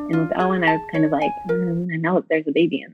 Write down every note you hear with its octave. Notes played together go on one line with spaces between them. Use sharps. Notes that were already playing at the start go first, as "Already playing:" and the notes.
Already playing: D4
F4
G#4
A5
C#5
G#5
A#4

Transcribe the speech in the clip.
And with Owen, I was kind of like, mm, I know there's a baby in